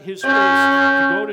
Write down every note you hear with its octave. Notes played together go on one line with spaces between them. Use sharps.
C#4 G6